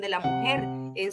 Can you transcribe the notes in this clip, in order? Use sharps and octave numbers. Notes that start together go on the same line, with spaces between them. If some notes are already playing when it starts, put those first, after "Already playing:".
C3 F#5
C3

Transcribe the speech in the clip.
de la mujer en